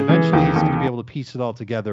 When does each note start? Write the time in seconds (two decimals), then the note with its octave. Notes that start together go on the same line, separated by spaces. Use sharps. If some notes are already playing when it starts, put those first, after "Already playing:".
Already playing: C#3 G#4
0.09 E3
0.33 D#2
0.56 D#2